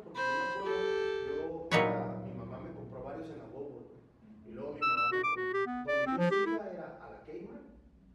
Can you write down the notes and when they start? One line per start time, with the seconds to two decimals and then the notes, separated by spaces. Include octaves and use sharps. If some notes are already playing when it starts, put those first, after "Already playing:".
0.15 C5 B5
0.63 G4 A4
1.71 A#2 F#3 G3 D#4 B4 C#5
4.82 E6
4.97 E6
5.12 F#4
5.24 D6
5.37 F#4
5.53 G4
5.66 B3
5.87 D5
6.07 C4
6.18 F3
6.31 G4
6.46 E4